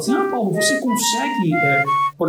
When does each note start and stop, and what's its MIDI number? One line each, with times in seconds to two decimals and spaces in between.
0.06 0.36 67
0.54 0.77 75
0.88 0.99 83
1.01 1.42 82
1.51 1.84 77
1.86 2.07 85